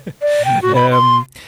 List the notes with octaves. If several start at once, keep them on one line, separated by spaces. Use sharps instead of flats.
D5
G5
F#4
B5
C6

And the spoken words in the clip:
mhm. ähm,